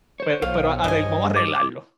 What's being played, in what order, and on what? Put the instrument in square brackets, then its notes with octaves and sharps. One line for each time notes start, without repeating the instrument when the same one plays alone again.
[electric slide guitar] C5 C#5
[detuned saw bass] B1 [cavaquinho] F4
[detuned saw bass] G2 [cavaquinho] D#5 G#5
[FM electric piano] D6